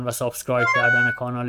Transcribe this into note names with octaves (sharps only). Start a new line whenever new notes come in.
F5
C6
C#5
F#5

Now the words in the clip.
و subscribe کردن کانال